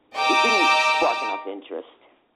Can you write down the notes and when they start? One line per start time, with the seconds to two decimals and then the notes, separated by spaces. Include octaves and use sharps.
0.16 D#5 G5 A#5 D6 E6